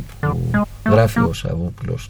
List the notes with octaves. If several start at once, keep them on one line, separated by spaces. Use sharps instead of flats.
D3
G#3
A3
A#3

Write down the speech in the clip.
που γράφει ο Σαββόπουλος